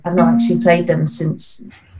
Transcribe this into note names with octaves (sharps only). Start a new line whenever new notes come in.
A#3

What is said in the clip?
I've not actually played them since